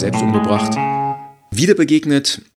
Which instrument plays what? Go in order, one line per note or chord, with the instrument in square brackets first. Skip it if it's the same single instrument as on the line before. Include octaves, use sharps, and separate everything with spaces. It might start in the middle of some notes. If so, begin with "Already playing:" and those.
Already playing: [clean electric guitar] B1
A2
G#3
A2
C#3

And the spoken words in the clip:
selbst umgebracht. Wieder begegnet